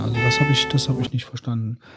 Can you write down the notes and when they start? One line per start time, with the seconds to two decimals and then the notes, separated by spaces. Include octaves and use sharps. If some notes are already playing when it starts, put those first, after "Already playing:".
Already playing: D2 C3 F#3
0.14 A4
0.88 B2 G3 C4